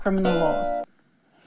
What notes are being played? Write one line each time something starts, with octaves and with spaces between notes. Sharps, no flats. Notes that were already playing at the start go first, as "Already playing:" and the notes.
A#2 D4 B4 E5 F5 G#5